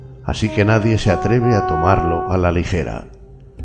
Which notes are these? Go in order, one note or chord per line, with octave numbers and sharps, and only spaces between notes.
D#4
F#4
F#4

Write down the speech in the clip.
así que nadie se atreve a tomarlo a la ligera.